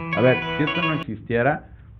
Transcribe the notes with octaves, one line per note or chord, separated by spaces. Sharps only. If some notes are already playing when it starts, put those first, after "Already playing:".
Already playing: E3
C#5
B3 B4
E3 B4
E3 C#5
B4
C#5